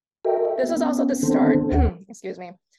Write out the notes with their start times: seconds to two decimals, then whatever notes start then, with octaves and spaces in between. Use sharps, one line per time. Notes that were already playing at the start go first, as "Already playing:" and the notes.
0.25 F#4 A4 A#4 D#5 E5 G5
0.45 E5
0.64 B3
0.77 B3 C#4
1.23 D#3 B3 C4 D4 A4 C5
1.72 D#2 F#5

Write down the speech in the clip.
This was also the start excuse me